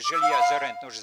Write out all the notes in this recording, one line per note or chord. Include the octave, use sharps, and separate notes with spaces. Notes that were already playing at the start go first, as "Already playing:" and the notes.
D6
E6
F5
B5
F5